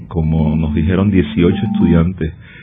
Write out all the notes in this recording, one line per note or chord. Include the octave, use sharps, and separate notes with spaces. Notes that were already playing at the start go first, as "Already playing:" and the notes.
A3
A3
A3
G3
A3
A#3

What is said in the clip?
Como nos dijeron 18 estudiantes